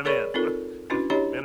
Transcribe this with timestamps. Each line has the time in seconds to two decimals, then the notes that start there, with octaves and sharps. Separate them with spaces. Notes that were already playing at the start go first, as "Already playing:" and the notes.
0.05 G#4 A#4 C#5 D5 B5 C#6
0.34 C4 D#4 F4 A4 A#4
0.90 C#4 D4 E4 F#4 B4
1.10 D4 E4 G4 C#5 D#5 A#5